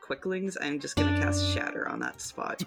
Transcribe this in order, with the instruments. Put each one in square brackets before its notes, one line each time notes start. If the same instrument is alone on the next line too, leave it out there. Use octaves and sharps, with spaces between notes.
[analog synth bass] F#2 [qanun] D4 D5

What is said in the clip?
quicklings. I'm just gonna cast Shatter on that spot.